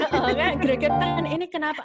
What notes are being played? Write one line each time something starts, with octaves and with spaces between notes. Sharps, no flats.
D#2
D#2
D3 F5 G5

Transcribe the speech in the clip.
Uh, kan gregetan ini kenapa?